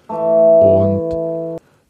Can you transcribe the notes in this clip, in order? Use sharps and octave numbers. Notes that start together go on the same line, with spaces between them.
E3 A3